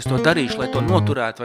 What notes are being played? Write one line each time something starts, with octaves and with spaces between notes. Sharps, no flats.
C3
A#3
B3
A3
C4
A#2
G#2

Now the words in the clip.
es to darīšu, lai to noturētu,